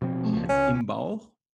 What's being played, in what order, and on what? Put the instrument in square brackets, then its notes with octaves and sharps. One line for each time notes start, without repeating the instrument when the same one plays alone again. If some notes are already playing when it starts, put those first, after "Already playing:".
[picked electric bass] B2 F3 C4
C#2 F3
[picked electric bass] C#2 [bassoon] C#4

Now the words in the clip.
mhm. als im Bauch.